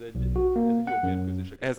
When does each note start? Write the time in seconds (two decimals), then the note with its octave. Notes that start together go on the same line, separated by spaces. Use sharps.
0.15 B1
0.36 F#4
0.56 A#3
0.87 F#5
1.03 F#2